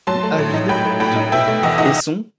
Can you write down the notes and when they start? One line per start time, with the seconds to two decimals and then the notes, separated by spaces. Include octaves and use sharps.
0.07 F#3 A5 C6
0.23 A3
0.38 A2
0.54 D#4
0.69 F#3 G5 B5
0.85 A3
1.00 A2 G5 B5
1.16 D#4
1.32 B2 E5 G5
1.48 A3
1.63 E2 D#5 F#5
1.78 D#4 D#5 F#5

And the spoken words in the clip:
ou avide de, et sont,